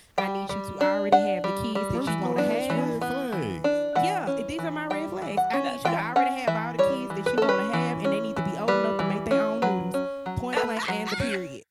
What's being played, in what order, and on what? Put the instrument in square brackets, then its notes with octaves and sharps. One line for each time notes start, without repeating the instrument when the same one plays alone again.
[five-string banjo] G3 G5
G3
D4
D4 F#5
G3
G3
E3
D4
E3
B3
E3
D4
E3 F#5
C#4
E3
G3 G5
E3
F#5
C#4
E3 G5
C#4 F#5
E3 E5
G3 C#5
E3
B4
C#4 A4
B4
E3
C#4
E3
G3 B4
E3
C#4
F#3 B4
C#4
F#3
A3 B4
F#3
C#4